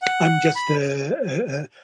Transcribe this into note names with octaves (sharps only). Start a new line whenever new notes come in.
F#5
B5